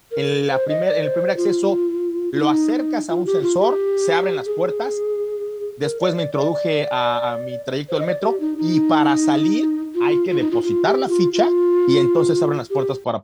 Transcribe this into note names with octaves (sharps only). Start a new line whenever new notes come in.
A#4
C5
D#5
D5
C5
F4
F4
D#4
F4
G4
F4
G4
G#4
A#4
D5
D5
D5
D5
C5
D#5
D5
G4
D#4
D#4
F4
F4
D#4
F4
F4
G4
F4
F4
G4